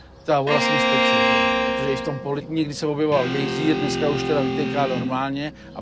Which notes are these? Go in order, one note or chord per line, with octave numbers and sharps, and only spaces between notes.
A#3 C4
C3 F3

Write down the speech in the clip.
ta voda sem steče, že jo? Protože i v tom poli někdy se objevoval gejzír, dneska už teda vytejká normálně a